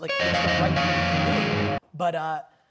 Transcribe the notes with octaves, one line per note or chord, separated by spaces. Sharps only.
C#5
F2 C5 D#5
F2 C#5 F5
C5 D#5
D#3
F2 C#5 F5
F2
D#3
G#3
G2